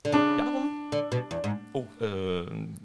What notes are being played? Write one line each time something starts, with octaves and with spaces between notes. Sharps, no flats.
D3
C#3 D4
D3
B2
E2
G#2